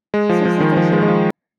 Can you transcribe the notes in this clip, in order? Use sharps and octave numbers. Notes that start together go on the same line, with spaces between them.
G#3
F3
F3
D#3
F3
G#3
G#3
F3